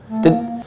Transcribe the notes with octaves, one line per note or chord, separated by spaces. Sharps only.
A3
A#3
A#3